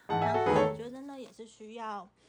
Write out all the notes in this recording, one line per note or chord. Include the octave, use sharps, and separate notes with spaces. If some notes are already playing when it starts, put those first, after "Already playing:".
G#2 E3 G#3 F#5 A5
E5 G#5
F#4 A4
E2 D#3 A3 G#4 B4
A4 C#5